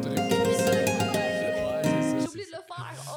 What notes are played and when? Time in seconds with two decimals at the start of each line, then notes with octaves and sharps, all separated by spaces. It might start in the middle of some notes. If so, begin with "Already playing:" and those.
Already playing: A#2 G#3 C4
0.17 F5
0.31 A#4
0.45 C5
0.59 C5
0.67 F5
0.72 D#5
0.87 G#5
1.00 F5
1.14 D#5
1.84 D#3 C4